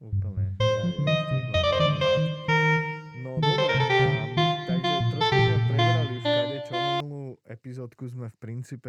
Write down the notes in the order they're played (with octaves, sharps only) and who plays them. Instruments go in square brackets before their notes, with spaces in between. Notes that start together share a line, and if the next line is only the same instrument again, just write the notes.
[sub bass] G2
G2
[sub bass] A2 [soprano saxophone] C5
[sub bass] F3
D3
[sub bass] D#3 [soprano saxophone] D#5
[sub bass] C3
[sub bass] F2 [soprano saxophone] D#5
[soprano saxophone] D5
C5
[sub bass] D#3 [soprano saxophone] D5
[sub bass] D3
[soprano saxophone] C5
[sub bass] D#3
[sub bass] D#3 [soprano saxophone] A#4
[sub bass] D#3
[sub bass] D3 [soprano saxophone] A4
[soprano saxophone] C5
A#4
[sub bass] C3
[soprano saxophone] A4
G4
[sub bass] C3
D3
[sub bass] D#3 [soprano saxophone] F4
[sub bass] F3
[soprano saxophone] F4
[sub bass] A#2
[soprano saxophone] A4
[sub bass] C3 [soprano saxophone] G4
[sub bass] A#2
A2
A#2
[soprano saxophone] F4
D4
F4